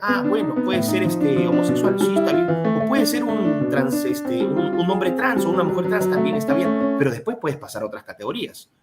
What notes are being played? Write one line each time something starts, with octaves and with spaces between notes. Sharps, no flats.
B3
D4
D#4
B3
A2
D#4
F3
D4
F3
D4
B2
G3
G3
E4
F4
E3
A3
A3
D4
D4
A3
D4
B2
B3
D4
D4
C4
G3
F4
F4
G#4
C4
C4
G3
F#3
F#3
F#3
F#3
A3
A3
C#4
A3
C#4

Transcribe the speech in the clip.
Ah, bueno, puede ser este homosexual, sí, está bien. O puede ser un trans, este, un, hombre trans o una mujer trans, también está bien. Pero después puedes pasar a otras categorías.